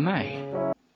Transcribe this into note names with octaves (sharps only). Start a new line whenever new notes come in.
C#3
F#3 C#4 E4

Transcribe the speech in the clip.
mij.